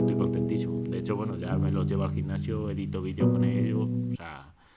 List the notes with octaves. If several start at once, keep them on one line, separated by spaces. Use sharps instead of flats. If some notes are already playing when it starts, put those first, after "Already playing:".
Already playing: B2 G3 B3 E4 G#4
F2 D3 G3
A#2 F#3 B3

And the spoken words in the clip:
estoy contentísimo. De hecho, bueno, ya me los llevo al gimnasio, edito vídeos con ellos, o sea,